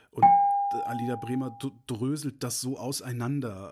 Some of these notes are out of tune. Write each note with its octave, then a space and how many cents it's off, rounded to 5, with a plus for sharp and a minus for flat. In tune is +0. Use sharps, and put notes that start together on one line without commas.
G5 +45